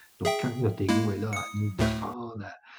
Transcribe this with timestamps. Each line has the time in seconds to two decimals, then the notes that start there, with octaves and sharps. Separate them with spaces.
0.25 G#4 E5 G5
0.89 G#3 A#3 E4
1.33 D#6 C#7
1.79 D2 A2 A3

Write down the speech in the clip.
Donc, quand notre ego est là à nous défendre,